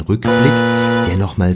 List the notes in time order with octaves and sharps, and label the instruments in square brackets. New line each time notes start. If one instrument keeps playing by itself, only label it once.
[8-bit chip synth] A#2 B4